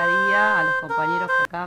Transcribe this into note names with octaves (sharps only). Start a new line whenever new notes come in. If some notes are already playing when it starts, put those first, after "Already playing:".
Already playing: C5
A#4
C5